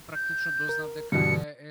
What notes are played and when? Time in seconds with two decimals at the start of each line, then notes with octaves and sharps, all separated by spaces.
0.14 G6
0.69 A#4
1.12 G2 B2 D3 E3 C#7